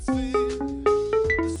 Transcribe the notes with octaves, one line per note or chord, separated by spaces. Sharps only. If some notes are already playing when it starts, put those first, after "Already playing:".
C4
G#4
C#4
G#4
A4
B6
E4